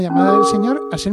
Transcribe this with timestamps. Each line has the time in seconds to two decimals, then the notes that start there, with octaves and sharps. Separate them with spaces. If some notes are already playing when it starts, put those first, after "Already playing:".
0.10 C#4
0.19 A#4
0.28 G#4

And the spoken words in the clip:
llamada del Señor a ser